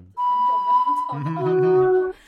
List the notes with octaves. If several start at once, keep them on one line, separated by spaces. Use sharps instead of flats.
B5
F#4